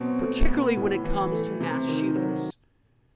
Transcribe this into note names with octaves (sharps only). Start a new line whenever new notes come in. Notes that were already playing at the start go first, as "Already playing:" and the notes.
Already playing: B2 F#3 C4
A3
B3
A2
E3
A3
C3
D#3
F#3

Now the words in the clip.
particularly when it comes to mass shootings.